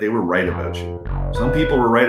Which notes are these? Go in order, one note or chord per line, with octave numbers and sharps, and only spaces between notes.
F2
F#1
F1 B4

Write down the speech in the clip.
they were right about you. Some people were right